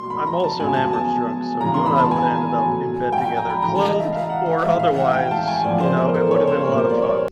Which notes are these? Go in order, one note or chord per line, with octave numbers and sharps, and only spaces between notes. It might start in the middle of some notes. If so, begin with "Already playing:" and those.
Already playing: B2 F#3 A#3 C6
B5
A#5
A5
C#3 F#3 B3 G#5
A5
A5
C#3 E3 G#3 B3 A#5
C6
B5
A5
G#5
A2 F#3 A3
G5
G#5
A#5
B5
C#3 E3 A3 A#5
A5
D#5
E5
F5
F#5
F5
A2 E3 G#3 E5
F5
F#5
G5
A5
G#5
A2 F3 G#3 B3 D5
C5
A#4
A4
C#5
C5
A#2 G3 A#3 A#4
C5
D5
C#5